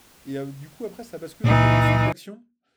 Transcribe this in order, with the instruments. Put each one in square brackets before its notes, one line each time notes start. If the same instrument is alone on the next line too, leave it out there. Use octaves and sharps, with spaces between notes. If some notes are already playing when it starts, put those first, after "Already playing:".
[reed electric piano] C#2 A#2 [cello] E3 D#4